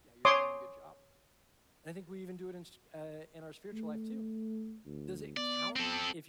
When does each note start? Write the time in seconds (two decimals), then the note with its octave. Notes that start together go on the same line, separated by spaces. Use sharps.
0.25 C#5 C6 D6 D#6
3.73 A3
4.85 D2
5.37 B3 D5
5.76 C4 A4